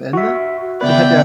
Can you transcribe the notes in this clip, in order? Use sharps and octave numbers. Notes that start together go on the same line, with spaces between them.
F#4 E5
C#3 B3 B4 D5 E5 G5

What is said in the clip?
Ende. Ich hatte ja